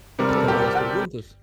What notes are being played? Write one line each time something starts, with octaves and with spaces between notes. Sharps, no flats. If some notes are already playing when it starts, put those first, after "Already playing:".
C3 G3 A#4
A4
A#4
G4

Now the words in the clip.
Acabaram as perguntas?